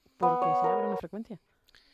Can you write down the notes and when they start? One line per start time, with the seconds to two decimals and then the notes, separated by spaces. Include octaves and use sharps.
0.23 B3
0.42 C#5
0.64 A#4